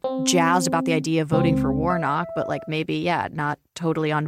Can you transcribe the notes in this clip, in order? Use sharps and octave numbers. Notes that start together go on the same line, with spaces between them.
C4
C#2 C4
E5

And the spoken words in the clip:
jazzed about the idea of voting for Warnock, but like maybe, yeah, not totally on